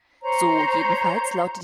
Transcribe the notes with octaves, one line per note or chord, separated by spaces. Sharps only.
C5 C#5 A#5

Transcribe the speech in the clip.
So jedenfalls lautet